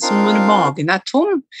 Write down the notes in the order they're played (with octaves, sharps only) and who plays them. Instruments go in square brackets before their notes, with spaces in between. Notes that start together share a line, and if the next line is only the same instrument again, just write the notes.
[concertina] C4 D4 D#4 F4 A#4 F5